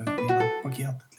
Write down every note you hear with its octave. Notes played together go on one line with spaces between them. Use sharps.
D4
B4
F#4
A4